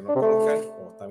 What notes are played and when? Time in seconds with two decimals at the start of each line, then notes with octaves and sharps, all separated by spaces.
0.09 D4
0.15 C3
0.22 A3